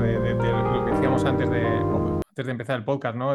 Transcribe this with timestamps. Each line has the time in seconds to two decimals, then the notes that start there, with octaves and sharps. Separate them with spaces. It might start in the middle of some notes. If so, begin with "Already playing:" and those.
Already playing: A#1 A#2 G3
0.15 C5
0.40 A#4
0.53 G4
0.65 G#4
0.90 G2 D#3 G3
1.64 F4
1.90 F2 D#3 G#3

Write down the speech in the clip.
De, lo que decíamos antes de, antes de empezar el podcast, ¿no?